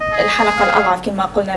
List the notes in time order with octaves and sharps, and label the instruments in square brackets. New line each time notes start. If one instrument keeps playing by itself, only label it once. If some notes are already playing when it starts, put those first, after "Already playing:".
Already playing: [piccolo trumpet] D#5
[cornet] G#4
[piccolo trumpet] F5